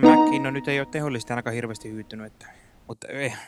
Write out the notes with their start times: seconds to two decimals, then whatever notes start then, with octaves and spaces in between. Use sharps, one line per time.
0.03 B3 D#4 A#5